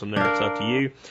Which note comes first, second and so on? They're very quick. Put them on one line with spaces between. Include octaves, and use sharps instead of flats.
D4 F5 A#4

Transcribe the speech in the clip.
from there? It's up to you.